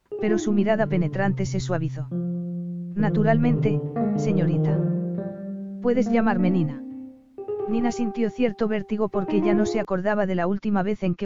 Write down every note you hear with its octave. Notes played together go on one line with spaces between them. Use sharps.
G#4
G4
F4
D#4
A#3
G#3
G3
D3
D3
D3
C3
C3
F3
D#3
F3
D#3
D#3
D3
C3
D3
A#3
G#3
D3
D#3
F3
D#3
G3
F3
G3
G#3
A#3
D4
C4
G4
G#4
G4
G4
G4
G4
D#4
F4
G#4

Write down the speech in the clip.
pero su mirada penetrante se suavizó. Naturalmente, señorita. Puedes llamarme Nina. Nina sintió cierto vértigo porque ya no se acordaba de la última vez en que